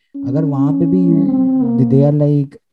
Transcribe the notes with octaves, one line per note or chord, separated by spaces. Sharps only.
C#4
C4
A#3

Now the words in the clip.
अगर वहाँ पे भी you they are like